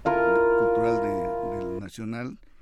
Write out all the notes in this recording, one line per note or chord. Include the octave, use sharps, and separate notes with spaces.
E4 F4 A#4